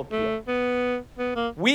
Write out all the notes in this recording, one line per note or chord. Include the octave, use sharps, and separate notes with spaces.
A3
B3
B3
A#3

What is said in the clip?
appeal. We